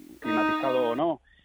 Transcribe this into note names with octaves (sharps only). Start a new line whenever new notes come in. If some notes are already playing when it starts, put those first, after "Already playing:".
D#4